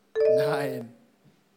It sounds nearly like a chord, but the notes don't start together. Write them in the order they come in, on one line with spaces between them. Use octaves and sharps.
A4 D5 D#5